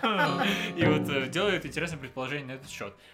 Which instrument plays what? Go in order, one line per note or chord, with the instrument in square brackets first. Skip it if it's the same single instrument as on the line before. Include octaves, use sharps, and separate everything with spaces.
[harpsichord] C#2 F3 F#4
[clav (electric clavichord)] A#2 F#3 [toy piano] D4 C5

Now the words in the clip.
И вот э, делает интересное предположение на этот счет.